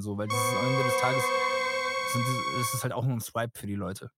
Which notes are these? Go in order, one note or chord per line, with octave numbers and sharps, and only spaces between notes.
B3 C5 C#6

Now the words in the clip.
so, weil das ist am Ende des Tages sind es ist halt auch nur ein Swipe für die Leute.